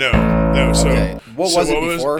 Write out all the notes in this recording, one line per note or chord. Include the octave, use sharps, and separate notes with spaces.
A1 A2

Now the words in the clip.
No, no. So, Okay, what so was it before?